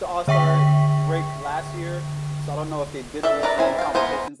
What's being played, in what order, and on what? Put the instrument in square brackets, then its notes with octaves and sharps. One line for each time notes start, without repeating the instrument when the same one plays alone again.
[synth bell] D3 E5 G5 C#6 B6
[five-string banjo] A4 D5 E5
A#4 B4 D5 D#5 A#5
C4 E4 G#5
F5 G5
E3 B3 C5 G#5 A#5